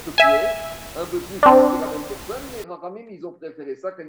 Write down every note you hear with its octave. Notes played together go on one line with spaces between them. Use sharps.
E5 G#5
C4 D4